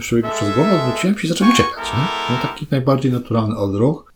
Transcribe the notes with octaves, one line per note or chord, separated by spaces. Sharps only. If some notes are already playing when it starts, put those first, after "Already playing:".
G#3 A4 E5
F4 F#4 F5 G5 G#5 C#6
G#3 B3 E4 G4 A4 A#4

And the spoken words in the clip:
przebiegły przez głowę, odwróciłem się i zacząłem uciekać, nie? No taki najbardziej naturalny odruch.